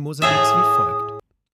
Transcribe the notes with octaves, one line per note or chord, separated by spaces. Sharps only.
A2 G#4 E5 D#6